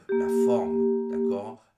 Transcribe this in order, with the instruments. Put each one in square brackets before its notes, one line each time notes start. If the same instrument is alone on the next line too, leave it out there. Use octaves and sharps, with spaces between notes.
[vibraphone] A#3 G4